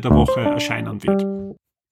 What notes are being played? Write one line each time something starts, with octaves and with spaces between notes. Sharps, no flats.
D2
C5
D4
G3